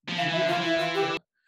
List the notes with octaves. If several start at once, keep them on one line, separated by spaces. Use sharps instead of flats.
F3
E3 F5
E3 E5
D3
F4
E3
E4
F4
G4